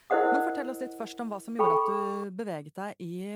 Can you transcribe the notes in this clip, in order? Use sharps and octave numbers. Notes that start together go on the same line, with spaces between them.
E4 A#4 C5 D#5 F#5 D#6
A4 G5 B5 C#6
D6